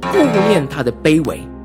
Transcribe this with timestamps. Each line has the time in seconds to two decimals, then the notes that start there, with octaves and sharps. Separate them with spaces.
0.03 F2
0.13 G#2
0.23 E2
0.34 E2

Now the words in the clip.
顾念他的卑微，